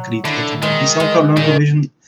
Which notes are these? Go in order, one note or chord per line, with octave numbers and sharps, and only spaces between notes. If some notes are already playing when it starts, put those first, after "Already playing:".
Already playing: F#3
D3 E4
D#3 G#3
G#3
A#2 D#3